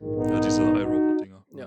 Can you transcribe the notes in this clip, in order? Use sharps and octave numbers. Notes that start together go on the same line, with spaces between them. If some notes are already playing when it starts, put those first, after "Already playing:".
Already playing: A#1 G#2 D#3
B3 D#4
D#4 F#4